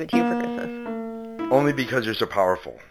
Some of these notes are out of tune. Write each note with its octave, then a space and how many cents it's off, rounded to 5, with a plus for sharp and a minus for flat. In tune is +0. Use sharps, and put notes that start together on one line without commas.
A#3 +35
A3 +45
E4 +0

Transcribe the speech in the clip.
it to you for Christmas. Only because you're so powerful.